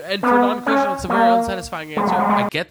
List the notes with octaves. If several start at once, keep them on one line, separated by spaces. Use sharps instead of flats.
B3
C#4
A#3
G#3
F#3
G#3
G#3